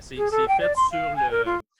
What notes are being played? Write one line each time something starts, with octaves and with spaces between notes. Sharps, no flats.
G#4
A4
G5
D5
C6
F5
G#5
A#4
F4